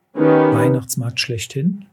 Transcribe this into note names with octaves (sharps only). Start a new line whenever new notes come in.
D#3 B3 C#4 D#4 G4 B4